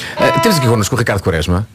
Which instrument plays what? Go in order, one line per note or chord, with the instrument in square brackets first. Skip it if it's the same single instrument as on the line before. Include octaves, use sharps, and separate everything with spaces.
[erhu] E4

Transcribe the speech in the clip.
Ah, temos aqui connosco o Ricardo Quaresma.